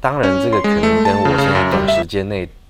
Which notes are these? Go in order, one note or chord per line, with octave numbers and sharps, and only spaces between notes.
C#4
C6
G#3
A3
A5
C#3
C#3
F#2
G3
E5